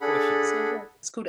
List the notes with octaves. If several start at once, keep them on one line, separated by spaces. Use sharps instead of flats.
D4 G#4 A4 F#5 B5